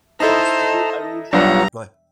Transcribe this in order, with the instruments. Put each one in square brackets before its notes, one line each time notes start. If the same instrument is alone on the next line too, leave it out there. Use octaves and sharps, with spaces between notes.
[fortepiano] D#4 E4 [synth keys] A4 D#5 A#6 [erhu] C5 [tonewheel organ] A5 A#5
[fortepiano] B1 B3 [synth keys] G3 D4 [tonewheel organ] F4 C#5 F#5 [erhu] A#5